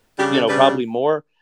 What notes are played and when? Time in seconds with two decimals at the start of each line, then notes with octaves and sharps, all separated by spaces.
0.18 C#3 G3 D4 G4
0.32 A4
0.48 C#3 G3 D4 B4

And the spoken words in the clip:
you know probably more